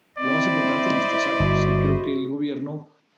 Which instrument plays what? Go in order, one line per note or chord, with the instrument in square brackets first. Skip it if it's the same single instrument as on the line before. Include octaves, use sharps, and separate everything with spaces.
[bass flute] C4 [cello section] E4 C5 D#5 [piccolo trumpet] D5
[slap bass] G1 [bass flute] F#4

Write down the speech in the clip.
La más importante es nuestros hábitos y creo que el gobierno